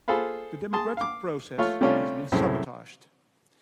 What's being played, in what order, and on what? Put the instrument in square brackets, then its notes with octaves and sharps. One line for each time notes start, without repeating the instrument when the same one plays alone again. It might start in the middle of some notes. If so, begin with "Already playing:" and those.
[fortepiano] F4 G#4 A4 C5 F5 B5
G#4 A5 C6 D#6
F5 D6
A3 F4 C#5 F6
C3 G3 A3 C#4 D4 F4
C2 F#2 A2 C#3 E4 C5